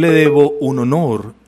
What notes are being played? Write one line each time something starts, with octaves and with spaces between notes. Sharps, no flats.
A4
A4